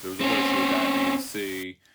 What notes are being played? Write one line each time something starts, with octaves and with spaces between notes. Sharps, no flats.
C4 C#4